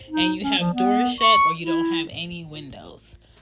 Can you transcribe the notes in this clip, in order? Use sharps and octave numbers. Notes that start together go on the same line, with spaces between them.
D#4
C#4
F3
B3
C#6
E4